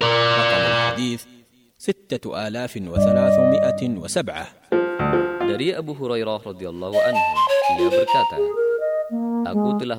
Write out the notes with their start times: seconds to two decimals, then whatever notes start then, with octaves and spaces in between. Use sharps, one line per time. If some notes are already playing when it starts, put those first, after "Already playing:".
0.01 A#4 D5
2.96 G2 D5 D#5
4.72 F3
4.99 D2
5.13 F3
5.40 F4
6.93 D#5
7.14 A5
7.35 C6
7.48 C#5
7.63 G#5
7.78 F4
7.90 C5
8.07 A#5
8.37 G#4
8.55 A#4
8.80 D#5
9.11 A#3
9.52 G#3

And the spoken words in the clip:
رقم الحديث سته الاف وثلاثمائه وسبعه Dari Abu Hurairah radhiyallahu anhu, ia berkata, Aku telah